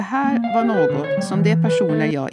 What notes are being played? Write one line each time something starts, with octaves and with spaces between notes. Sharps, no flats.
A#3
F5
G4
B4
D3
C#5
G3
E3
B4
A3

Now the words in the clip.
här var något som de personer jag